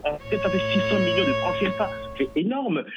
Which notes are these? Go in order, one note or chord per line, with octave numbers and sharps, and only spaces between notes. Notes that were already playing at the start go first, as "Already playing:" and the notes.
A2 C#5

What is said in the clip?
En fait, ça fait 600 millions de francs CFA. C'est énorme.